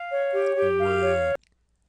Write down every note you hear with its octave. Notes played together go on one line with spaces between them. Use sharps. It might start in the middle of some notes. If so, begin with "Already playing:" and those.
Already playing: F5
C#5
G4
G4
F5
C#5